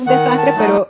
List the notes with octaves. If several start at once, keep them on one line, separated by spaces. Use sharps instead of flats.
D#3 F#5
A5
F#3 A3 D#4 F#5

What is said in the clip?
un desastre, pero